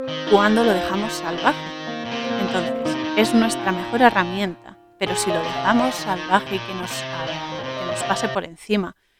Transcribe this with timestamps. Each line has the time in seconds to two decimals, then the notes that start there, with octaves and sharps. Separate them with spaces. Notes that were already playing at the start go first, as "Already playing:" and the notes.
Already playing: C4
0.08 D#3
0.27 F3 D#4
0.46 D#3
0.63 F3 F4
0.88 F4
0.93 F3
1.01 D#3
1.32 C3
1.37 D#3 C4
1.87 A#3
2.05 A#2
2.11 C3 A#3
2.24 C4
2.30 A#2 A#3
2.48 C3 A#3
2.66 C4
2.85 D#3 D#4
2.94 C3
3.04 D#3
3.21 C3 F4
3.59 A#2
5.07 A#2 G#4
5.30 D#5
5.43 C3
5.56 F5
5.79 F3 D#5
5.98 D#3
6.16 D#3
6.35 C3
6.46 C3
6.53 A#2
6.83 A#2
6.90 C3
7.19 C5
7.27 D#3 D#5
7.52 C5
7.59 A#2
7.64 C3 C5
7.77 D#5
7.89 A#2 D#5
8.00 C3 F5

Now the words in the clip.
cuando lo dejamos salvaje. Entonces, es nuestra mejor herramienta, pero si lo dejamos salvaje y que nos, que nos pase por encima